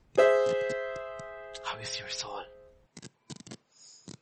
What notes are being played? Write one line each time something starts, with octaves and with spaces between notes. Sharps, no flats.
G#4 C5 E5